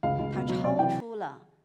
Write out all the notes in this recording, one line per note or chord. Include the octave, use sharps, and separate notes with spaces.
C#2 F5
C#2
B2
F#3
C3 D5
E3 G5